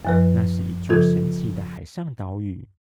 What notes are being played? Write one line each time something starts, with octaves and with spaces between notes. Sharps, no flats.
F#2 F3 B4
C#3 F3 F4 A4 G#6